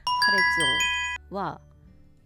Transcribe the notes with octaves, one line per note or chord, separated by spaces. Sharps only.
B5
G#6
B6
G7
D#7